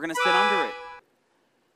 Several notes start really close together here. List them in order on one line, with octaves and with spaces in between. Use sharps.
B5 B4 D6 E6 G#5